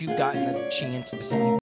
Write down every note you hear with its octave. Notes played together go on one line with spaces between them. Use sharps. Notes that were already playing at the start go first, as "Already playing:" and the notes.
F4 G#4 F5 F#5
C#4 F4
C#5 D5
E5
G4
C#3 A3 A#4 F5 F#5 A#5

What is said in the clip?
you've gotten a chance to sleep